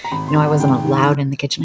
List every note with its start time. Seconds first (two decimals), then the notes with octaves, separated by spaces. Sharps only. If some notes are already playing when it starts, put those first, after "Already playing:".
0.04 A#5
0.12 G#1 B5
0.28 C6
0.35 G#1
0.44 F#5
0.60 G#2 G5
0.84 D#3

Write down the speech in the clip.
You know i wasn't allowed in the kitchen.